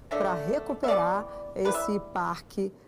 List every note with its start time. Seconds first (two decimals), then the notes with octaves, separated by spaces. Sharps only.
0.11 D3 A3 D4 E5
0.84 E5
0.88 E3 G3 B3 D5
1.65 G3 E4 B4
1.75 E5